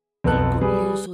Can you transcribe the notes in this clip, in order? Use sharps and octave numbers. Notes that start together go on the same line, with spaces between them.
B1 F2 B3 A4 F#6
G3 G#4 B4